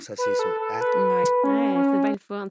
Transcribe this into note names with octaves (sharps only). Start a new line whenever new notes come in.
B4
A4
A4
B4
C#4
C#4